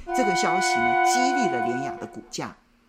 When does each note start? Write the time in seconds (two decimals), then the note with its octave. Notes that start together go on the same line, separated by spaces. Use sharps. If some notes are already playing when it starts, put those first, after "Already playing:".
0.08 F4 F#5 B5 F#6